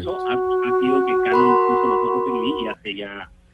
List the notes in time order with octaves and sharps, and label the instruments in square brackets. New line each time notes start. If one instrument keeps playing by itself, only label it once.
[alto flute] F#4
[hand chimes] A#4 B5 C6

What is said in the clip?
eso ha, ha sido que Canon puso los ojos en mí y hace ya,